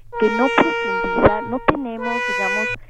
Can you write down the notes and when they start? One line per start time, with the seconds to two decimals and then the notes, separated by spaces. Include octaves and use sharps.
0.14 A#4
1.99 B4